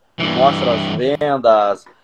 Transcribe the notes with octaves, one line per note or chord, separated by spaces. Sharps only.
G2 E3